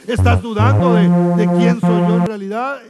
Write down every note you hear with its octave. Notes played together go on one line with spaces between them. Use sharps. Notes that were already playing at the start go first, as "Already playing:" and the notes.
F#2
G#2
F3
F3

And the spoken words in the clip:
¿Estás dudando de, de quién soy yo en realidad?